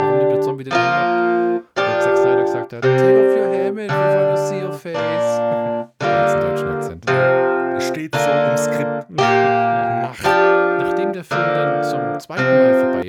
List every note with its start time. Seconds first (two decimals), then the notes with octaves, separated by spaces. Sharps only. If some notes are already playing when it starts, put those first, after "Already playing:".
Already playing: D3 D4 G4
0.71 F3 A#3 F4
1.76 A#2 F3 D4 G4
2.82 C3 G3 C4
3.89 D3 G3 D4
4.94 A#2 A#3 D4
6.01 D3 G3 A#3 F4
7.07 C3 F3 C4
8.13 D3 A#3 F4
9.18 A#2 A#3 G4
10.24 F3 D4 G4
11.31 D3 F3 A#3
12.37 C3 F3 C4